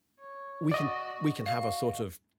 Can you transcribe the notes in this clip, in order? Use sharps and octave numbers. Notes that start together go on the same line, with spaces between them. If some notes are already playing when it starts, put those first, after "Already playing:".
C#5
F#4 D5 D#5
F#4 F5